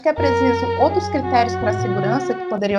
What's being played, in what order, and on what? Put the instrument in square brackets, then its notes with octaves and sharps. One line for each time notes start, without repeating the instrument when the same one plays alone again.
[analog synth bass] F#2 [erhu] A#4
[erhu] G#4
F#4
[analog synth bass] G#2
A#2
C#3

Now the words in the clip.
que é preciso outros critérios para a segurança que poderiam